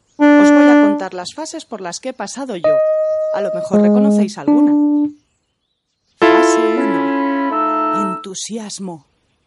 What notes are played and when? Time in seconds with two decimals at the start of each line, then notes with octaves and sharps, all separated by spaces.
0.21 D4
2.64 D#5
3.74 G#3
4.48 D4
6.22 E4 F4 A4
6.77 C#4 B5
7.51 A3 D#4 E6